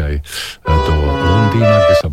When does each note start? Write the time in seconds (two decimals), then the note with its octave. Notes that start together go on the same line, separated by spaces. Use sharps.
0.66 F#1 C#3 G4 B4
1.05 C#3 B4
1.61 D5 E5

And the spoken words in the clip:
aj e, do Londýna, kde som